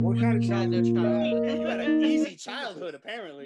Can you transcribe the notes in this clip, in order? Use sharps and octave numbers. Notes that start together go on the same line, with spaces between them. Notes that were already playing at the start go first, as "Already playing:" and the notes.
Already playing: A#2 A#3
A#3
F4
A#3
D#5
A#4
D#5
D#4